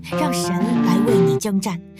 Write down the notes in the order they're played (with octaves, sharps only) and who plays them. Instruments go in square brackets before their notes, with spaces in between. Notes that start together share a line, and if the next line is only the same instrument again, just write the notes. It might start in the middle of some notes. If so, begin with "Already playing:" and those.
[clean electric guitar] F3 [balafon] C5
[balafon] F4
[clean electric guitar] F3
[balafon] A#3
[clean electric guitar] D3
[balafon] A#3
[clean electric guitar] C3 [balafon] G4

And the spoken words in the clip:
让神来为你征战，